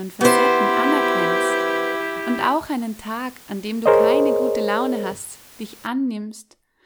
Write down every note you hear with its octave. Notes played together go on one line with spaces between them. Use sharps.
B3 E4 G4 C5
G#4 A#4 C5 C#5 D#5